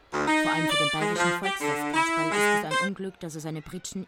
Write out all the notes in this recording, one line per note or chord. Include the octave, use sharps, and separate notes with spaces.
D2
D#4
D5
G#3
F3
G4
D3
E4
G#3
C5